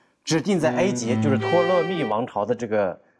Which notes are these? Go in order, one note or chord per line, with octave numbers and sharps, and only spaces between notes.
B2
A2
G4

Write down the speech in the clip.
指定在埃及，就是托勒密王朝的这个